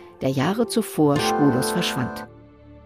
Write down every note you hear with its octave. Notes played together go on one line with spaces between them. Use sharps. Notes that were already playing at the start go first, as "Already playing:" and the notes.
G4
A3 B3 D4 F4 G4 A4 C5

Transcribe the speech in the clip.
der Jahre zuvor spurlos verschwand.